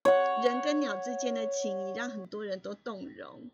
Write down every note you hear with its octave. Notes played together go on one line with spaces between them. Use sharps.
C#5 F#5